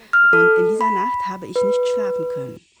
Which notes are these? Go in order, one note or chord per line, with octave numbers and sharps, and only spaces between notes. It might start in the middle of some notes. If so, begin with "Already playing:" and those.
F6
A4
B5
B4